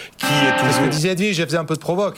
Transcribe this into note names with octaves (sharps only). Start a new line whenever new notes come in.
C4 D4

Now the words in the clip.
qui est C'est ce toujours que disait Edwige, j'ai fait un peu de provoque.